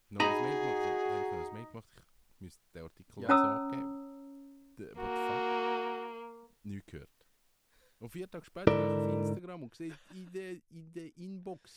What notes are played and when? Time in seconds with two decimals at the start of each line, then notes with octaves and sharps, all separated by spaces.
0.20 D#4 F#4 G#4 D#5 A#5 B5
3.29 C#4 C#5 A5 A#5 D#6 E6
4.99 A#3 F#4
8.67 G#2 D3 E4 A4 A#4 D5